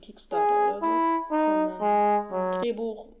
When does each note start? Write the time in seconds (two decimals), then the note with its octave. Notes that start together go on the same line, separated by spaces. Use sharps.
0.33 G#4
0.83 E4
1.31 D#4
1.81 G#3
2.32 F#3